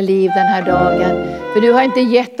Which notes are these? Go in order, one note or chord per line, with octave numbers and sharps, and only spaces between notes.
G5
D2 D3 F3 C4 D#4 F5
B4